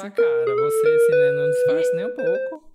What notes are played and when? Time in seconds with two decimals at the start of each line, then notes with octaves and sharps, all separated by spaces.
0.18 A#4
0.47 G#4
0.58 A4
0.86 A#4
1.12 B4
2.19 C5
2.27 B4
2.35 C5